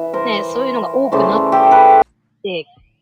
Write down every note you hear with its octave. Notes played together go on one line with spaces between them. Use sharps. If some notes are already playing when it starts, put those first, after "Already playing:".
Already playing: E3
A#4 C5
C#3 E3 A3 C5 D5
G4 A4
A4 B4